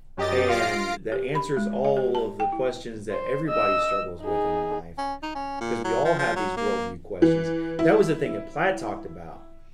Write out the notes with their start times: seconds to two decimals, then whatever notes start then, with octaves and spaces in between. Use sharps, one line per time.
0.17 F#2 G4 D#5 A6
0.48 F4 F5 A#6 C7 D7
1.12 G4
1.35 B5
1.57 G#3
1.85 D#5
1.97 G4
2.15 A5
2.40 G5
2.52 E4
3.11 C5
3.47 D#5 E6
4.21 D#4 G#4
4.98 C#4
5.23 D#4
5.35 C#4
5.61 A#2
5.84 F#3
6.05 F3
6.19 F3
6.36 F#3
6.57 A#3
7.22 E3
7.79 E4